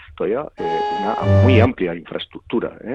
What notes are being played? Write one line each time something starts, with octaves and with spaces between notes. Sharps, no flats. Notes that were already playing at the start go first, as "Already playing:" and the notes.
G#4
G2 D5